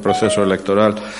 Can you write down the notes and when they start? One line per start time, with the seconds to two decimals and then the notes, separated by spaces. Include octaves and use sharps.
0.08 F#5
0.23 D#5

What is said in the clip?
proceso electoral.